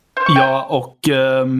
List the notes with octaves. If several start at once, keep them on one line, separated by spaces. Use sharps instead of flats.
C5
C#6
G5